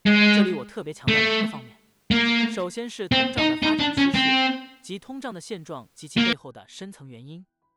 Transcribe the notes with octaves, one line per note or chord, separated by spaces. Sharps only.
G#3
A3
A#3
C4
D#4
D#4
D4
C#4
C4
A#3